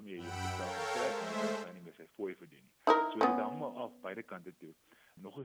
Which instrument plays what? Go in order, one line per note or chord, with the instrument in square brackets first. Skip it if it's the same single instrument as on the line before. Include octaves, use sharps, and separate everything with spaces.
[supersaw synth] F#2 F#5 G5 B5 E6 D7
A4 A#4 C#5 F5 G5
G#3 A3 C5 E5
[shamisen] D#4 E4 A#4
B3 C#4